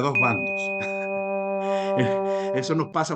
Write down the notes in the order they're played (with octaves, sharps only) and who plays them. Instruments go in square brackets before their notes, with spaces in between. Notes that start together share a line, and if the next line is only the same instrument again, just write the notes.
[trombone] G3 [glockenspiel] D#7